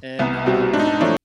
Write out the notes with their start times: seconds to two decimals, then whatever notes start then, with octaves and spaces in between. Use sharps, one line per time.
0.19 C2 B3
0.46 B2 G3 C4
0.73 G#2 D4
0.80 D#4
0.87 D4
1.00 F3 A3 C#4 D4 E4